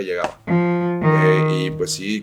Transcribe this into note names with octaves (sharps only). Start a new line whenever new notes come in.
F3
D#3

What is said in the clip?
llegaba. Eh, y pues sí,